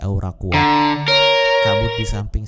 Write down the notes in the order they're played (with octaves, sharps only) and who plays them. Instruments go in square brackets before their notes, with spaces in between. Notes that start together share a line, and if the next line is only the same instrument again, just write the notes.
[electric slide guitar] D3 [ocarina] A#5
[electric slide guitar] A#4 [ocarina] C#5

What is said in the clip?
aura kuat. Kabut di samping